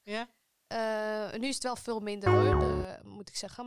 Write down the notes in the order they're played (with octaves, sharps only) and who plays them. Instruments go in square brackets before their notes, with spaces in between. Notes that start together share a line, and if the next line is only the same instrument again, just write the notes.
[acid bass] G#2 [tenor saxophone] F#4
[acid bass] D2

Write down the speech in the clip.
ja. Eh, nu is het wel veel minder hoor, dat moet ik zeggen.